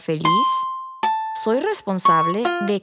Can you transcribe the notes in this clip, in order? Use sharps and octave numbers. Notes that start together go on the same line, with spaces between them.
C6
A5
C#6
F4